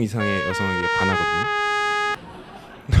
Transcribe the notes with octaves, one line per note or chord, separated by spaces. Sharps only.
C#5
A#4
A#4
G#4
G#4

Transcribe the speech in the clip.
이상의 여성에게 반하거든요.